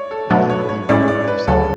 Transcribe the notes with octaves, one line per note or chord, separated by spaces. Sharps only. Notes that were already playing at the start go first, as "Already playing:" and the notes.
Already playing: C#5 D5
A4
B2 F#3 A3 D4 B4
C#5
C#5
A2 G#3 C#4 E4 D5
D5
B4
D2 C#3 F#3 A4